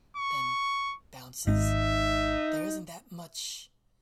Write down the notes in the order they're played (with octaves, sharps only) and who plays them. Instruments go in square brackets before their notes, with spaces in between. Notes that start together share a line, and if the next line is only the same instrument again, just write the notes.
[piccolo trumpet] C#6
[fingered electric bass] G#1 G#2 [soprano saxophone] D#4 [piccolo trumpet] E5